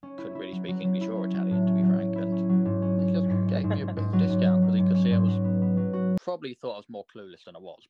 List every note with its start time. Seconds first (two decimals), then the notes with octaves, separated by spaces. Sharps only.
0.03 C#4
0.18 E4
0.35 E4
0.52 F#3
0.68 F#3
0.84 F#3
1.01 E4
1.17 C#4
1.34 F#3
1.51 A2
1.67 C#4
1.83 F#3
2.00 F#3
2.16 E4
2.32 C#4
2.49 F#3
2.65 G#2
2.82 C#4
2.99 C#4
3.15 C#4
3.30 G#2
3.47 C#4
3.64 G#2
3.80 G#2
3.97 G#2
4.13 F#3
4.30 G#2
4.47 F#3
4.62 F#3
4.79 G#2
4.95 C#4
5.11 G#2
5.28 F#3
5.44 B3
5.62 B3
5.77 F#3
5.93 F#4